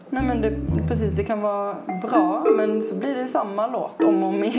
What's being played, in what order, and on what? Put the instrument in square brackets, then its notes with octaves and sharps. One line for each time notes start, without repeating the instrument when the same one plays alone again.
[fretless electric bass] C2 C#4 D4
E2 D#3
[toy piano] F#5
D#4
G4 A4 A#4
E4 A#4